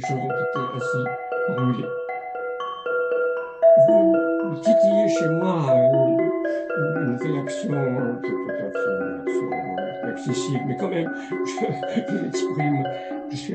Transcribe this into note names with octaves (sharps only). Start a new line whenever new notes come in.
F#5
B4
C#6
B4
F#5
B4
C#6
B4
F#5
B4
C#6
B4
B4
B5
E5
E4
B4
B5
E5
E4
B4
B5
E5
E4
F#4
D5
B4
C#4
F#4
D5
B4
C#4
F#4
D5
B4
C#4
F#4
F#5
C#5
C#4
F#4
F#5
C#5
C#4
F#4
F#5
C#5
C#4
F#4
F#5
C#5
D4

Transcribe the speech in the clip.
choses ont été ainsi formulées. Vous, vous titillez chez moi une, une, une réaction euh, qui est peut-être une réaction euh, excessive, mais quand même, je, je l'exprime. Je suis